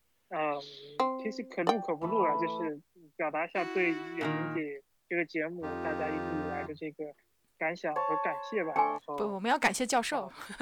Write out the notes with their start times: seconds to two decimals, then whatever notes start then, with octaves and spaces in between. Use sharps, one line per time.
1.00 C4
1.67 D5 G5
2.01 E3 A3 B4
3.55 E4 F#4
4.21 A#2 D3 D#3
5.63 F2 D#4 F4 G4
7.96 C5 C#5 A5
8.76 A3 D4 G5 G#5 C6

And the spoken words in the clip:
嗯，其实可录可不录了，就是表达一下对远行姐这个节目大家一直以来的这个感想和感谢吧。然后不，我们要感谢教授，